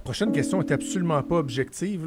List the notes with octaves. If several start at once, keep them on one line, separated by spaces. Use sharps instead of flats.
A#3 C#4 D#4